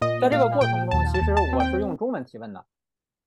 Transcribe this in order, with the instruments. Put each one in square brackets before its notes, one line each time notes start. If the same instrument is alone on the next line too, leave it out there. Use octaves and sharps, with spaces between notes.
[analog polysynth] A#2 D#5
A#2 F5
A#2 G5
D#2 A5
A5
D#2
A5
C4
G5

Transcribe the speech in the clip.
在这个过程中，其实我是用中文提问的，